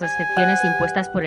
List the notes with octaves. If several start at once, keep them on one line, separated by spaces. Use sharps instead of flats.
G#5
F#5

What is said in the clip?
restricciones impuestas por